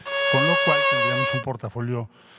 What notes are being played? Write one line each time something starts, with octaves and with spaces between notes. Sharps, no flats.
C#5